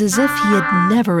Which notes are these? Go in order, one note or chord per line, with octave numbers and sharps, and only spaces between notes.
C4
D4
D4
C4
D4